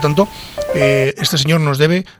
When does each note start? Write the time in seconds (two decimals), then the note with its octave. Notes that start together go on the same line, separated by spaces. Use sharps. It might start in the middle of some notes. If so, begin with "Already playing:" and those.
Already playing: A5
0.58 D5
0.69 C5
0.81 D#5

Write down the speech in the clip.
tanto este señor nos debe